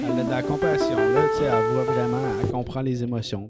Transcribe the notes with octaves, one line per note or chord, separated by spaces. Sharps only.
E4
D4
G4
G4
E4
G4
A4
A4
A4
G4